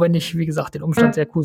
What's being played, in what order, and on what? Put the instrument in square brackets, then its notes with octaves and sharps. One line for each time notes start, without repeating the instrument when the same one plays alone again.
[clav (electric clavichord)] A#3